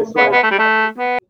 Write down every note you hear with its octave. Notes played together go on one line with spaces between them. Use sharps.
B3
B3
A3
G3
A3
B3